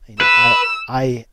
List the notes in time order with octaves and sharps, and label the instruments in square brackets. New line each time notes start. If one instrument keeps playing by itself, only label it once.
[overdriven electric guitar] B4 [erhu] E6